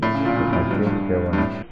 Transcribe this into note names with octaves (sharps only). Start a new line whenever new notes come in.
A2
C#3
A#2
A#2
A2
G2
G2
G2
A2